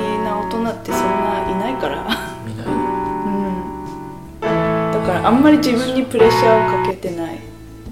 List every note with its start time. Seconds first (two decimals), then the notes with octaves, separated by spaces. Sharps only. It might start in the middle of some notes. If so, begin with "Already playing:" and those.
Already playing: F#3 C#4
0.88 F#3 B3 E4 G4
2.66 F#3 B3 D4 G4
4.42 E3 A3 E4 A4
6.19 B2 F#3 B3 F#4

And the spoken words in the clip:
な大人ってそんないないから見ないようんだからあんまり自分にプレッシャーをかけてない